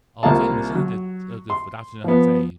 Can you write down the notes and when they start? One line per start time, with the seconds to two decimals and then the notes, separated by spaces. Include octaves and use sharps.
0.23 C2 A#3 F4 F5 A5
0.75 F#3
1.50 C6
2.04 F3 B3